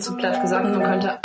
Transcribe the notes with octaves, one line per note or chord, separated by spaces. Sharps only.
B3 A#4
D#5 G5
A#4
D#5 G5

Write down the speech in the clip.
zu platt gesagt. Man könnte